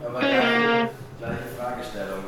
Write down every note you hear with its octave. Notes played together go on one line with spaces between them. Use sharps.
C#4
C4
A#3